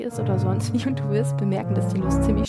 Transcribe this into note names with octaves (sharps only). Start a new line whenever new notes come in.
G#2 B2 D3 A#3
C#3
A2 F3 G3
C2 G2 E3 A3 C#4